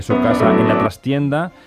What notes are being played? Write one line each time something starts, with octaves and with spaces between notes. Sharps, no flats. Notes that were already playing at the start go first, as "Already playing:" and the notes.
F#2 B3
D4
F#3 A3
E4
D4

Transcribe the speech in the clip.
su casa en la trastienda